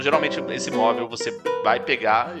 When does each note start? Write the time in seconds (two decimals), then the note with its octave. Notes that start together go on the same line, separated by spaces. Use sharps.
0.12 F#2 G3 E4 C5
0.72 A3 B3 F#4
1.20 A#4
1.46 A#4 B4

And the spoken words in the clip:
geralmente, esse móvel você vai pegar,